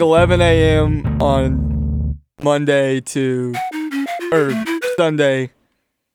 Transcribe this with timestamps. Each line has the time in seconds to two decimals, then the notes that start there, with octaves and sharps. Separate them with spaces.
0.17 A#1 F2
1.04 A1 D2 B2 A3
3.54 F#5
3.72 D#4
3.91 C#4
4.07 F5
4.20 F4
4.34 G#4
4.49 A3
4.66 E4
4.82 B4